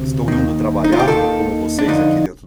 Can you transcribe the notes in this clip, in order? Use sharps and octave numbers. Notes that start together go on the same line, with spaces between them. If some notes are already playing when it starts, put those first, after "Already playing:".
Already playing: D2 C3
D#2 D#3
D#4
F4
G4
D#2 D#3 A4
D4
F2 D3 D#4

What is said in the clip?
estou indo trabalhar, como vocês aqui dentro